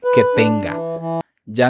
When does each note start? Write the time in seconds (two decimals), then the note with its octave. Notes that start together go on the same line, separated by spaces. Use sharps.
0.04 B4
0.35 D4
0.68 E3
1.00 E3